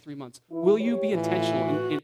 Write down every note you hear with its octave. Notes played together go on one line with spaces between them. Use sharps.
E3 E4
G4 C#5
A2 E3 F4
F#4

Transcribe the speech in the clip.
three months. Will you be intentional in, in,